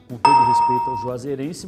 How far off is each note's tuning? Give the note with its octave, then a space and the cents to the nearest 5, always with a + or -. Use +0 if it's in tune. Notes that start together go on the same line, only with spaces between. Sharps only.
A#5 +10